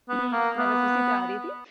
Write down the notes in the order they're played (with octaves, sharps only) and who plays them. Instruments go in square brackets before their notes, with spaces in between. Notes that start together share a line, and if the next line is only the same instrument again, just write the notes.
[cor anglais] B3
A#3
B3